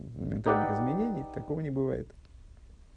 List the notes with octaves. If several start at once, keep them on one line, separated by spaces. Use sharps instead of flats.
D#4 E4 G4 B4 D5 F#5